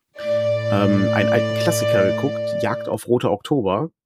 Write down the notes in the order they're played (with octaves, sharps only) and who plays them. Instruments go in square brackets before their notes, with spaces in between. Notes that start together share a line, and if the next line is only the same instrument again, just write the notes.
[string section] A2 D5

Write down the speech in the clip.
ähm, einen alten Klassiker geguckt, Jagd auf Rote Oktober.